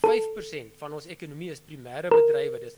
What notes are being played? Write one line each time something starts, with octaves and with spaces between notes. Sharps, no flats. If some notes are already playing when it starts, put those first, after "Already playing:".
A4
A#4